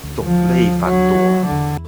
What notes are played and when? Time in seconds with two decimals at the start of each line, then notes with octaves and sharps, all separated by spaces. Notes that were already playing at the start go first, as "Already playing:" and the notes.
0.23 F3
0.85 F#3
1.46 D3